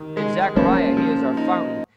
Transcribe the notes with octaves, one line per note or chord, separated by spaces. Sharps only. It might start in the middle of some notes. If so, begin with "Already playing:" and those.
Already playing: D#3
G#3
F3 A#3 C#4
F3
D#4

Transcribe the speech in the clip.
In Zechariah, he is our fountain.